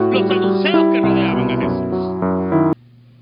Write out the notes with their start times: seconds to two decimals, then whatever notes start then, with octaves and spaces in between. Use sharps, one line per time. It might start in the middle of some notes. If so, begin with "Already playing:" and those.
Already playing: A2 F#4
0.14 G3
0.29 F#4
0.44 G3
0.74 G3 E4
1.03 C2
1.33 B2
1.62 F#2
1.92 F#3
2.22 F#2
2.52 D#3 E4